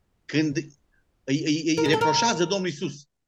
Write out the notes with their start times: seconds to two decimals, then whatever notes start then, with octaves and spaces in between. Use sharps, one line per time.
1.77 A#4
1.85 G#3
1.93 A4
2.01 A#4